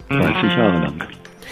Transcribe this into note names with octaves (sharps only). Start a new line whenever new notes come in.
C#3
F#2
A2
F#3
F3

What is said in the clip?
30 Jahre lang.